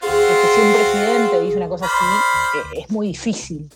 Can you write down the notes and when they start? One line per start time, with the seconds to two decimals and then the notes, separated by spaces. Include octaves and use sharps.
0.03 C4 F4 F#4 G#4
1.83 C5 D5 B5 F6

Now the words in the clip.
Pero es que si un presidente dice una cosa así, eh, es muy difícil.